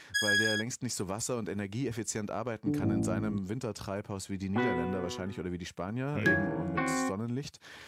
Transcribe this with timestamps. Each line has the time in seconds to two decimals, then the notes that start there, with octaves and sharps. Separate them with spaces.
0.14 G#6
2.66 D3
2.81 A1
4.56 B2 F#4 B4
6.26 D#2 E3 C#4 G#6
6.77 C4 F#4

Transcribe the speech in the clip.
weil der längst nicht so wasser- und energieeffizient arbeiten kann in seinem Wintertreibhaus wie die Niederländer wahrscheinlich oder wie die Spanier, Mhm. eben mit Sonnenlicht.